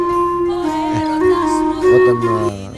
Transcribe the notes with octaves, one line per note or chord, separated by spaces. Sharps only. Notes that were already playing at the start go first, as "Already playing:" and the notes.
Already playing: F4
D#4
F#4
F4
D#4
F#4
F4